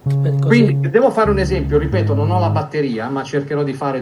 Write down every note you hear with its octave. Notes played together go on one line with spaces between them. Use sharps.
C#3
C#2
G#2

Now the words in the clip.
così- Quindi devo fare un esempio, ripeto, non ho la batteria, ma cercherò di fare